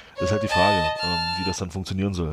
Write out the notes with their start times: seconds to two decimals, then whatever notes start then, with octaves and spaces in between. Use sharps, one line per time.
0.16 C#5
0.49 D#5 A5
0.96 A5 F6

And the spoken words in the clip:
ist halt die Frage, ähm, wie das dann funktionieren soll.